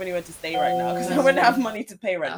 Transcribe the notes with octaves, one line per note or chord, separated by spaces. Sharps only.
F3 C5 F#5 G7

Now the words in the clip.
anywhere to stay right now because I wouldn't true. have money to pay rent.